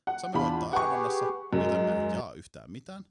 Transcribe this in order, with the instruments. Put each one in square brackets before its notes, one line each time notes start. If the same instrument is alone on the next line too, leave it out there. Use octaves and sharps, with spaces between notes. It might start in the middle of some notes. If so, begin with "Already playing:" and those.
[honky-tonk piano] F#5
[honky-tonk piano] E2 B5 [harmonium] D4 F4
[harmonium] G4 G#4 B4 [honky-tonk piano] F#5 C#6
[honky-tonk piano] F#2 [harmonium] G#3